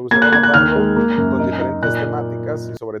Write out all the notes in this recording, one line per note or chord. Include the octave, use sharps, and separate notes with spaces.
A#3 G#6
F#6
A#3 G#6
F#6
D#2 F6
G#3
A#3
F#2
D#4
D#4
A#2 F#6